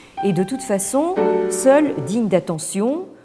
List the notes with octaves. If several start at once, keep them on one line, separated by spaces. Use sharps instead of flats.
G5
F#3 G3 A3 D4 F#4 A4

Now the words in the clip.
et de toute façon seul digne d'attention